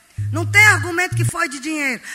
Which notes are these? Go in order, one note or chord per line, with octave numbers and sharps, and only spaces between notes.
G#2
A#2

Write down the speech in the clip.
Não tem argumento que foi de dinheiro.